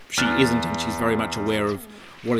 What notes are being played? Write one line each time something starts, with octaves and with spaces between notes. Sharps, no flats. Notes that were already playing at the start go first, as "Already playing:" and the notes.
E2 F6 F#6 A6